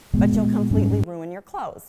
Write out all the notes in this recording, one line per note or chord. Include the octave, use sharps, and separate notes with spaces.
A#2 G#3 B3
G#2 G3 C#4